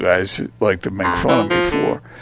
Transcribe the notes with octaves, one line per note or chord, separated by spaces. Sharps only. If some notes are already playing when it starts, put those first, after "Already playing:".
F2
E3
F3
D3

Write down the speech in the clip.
guys like to make fun of me for.